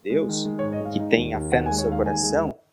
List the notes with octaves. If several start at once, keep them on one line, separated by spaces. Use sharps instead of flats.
G#3
D#3
G#3
C#5
G#2
D#5
G#3 F5
D#4
D#2
D#2
D#2 F#5
G#5
G#3
C#5
D#2 F5
D#2 G#5
G#3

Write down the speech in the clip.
Deus, que tem a fé no seu coração,